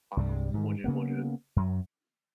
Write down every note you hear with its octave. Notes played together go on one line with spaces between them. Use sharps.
C2 G2 G3
G#2 D#3
C#3 A#3 B3
F#2 F#3